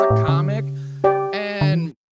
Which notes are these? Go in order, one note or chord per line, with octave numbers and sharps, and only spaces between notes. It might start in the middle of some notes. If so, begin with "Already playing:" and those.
Already playing: G4 C#5 E5 A#5
A2
C#3
D3
C#3
G4 D5 G5
D3
E3